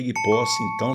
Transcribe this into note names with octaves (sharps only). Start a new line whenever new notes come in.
A5 C#7
C#6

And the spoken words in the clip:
ele possa então